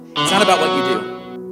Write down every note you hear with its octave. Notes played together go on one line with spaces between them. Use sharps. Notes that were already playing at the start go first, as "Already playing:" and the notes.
D3
E3
F#3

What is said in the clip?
It's not about what you do.